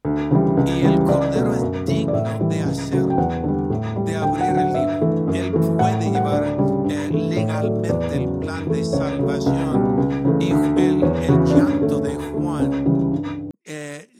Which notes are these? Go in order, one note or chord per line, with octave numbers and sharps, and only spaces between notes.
D2
C#3 E3 G3
C#2
C#3 E3 G3
C#2 D5
B2 F#3 A3
F#2
C#3 E3 A3
D5
A2 E5
E3 G3
C#2
C#3 F#3 A3
G5
E2 F#5
D3 G3
A2
G3
D2 G5
F#5
D3 F#3
F#5
G2 E5
E3 A3
F#2
E3 A3
A2 F#5
G3
F#5
D2 D5
C#3 G3
G2
E3 A3
A2 C#5
D5
F#3 A3
E2 D5
C#3 F#3
F#2
E3 A3
C#2 C#5
C#3 F#3 A3
C#2
B2 G3
C#2
C#3 E3 A3
D2
D3 F#3
E2 C#5
C#3 E3 F#4
D4
G2 C#4
D3 A3
D2
D3 A3
C#2 C#4
C#3 E3 G3
G2